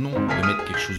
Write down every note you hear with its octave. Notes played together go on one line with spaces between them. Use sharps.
G#2 C4
F#1 A#3 A#4 G#5 B6
D#6 F6 D#7
G#4
G6 B6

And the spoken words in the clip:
non, de mettre quelque chose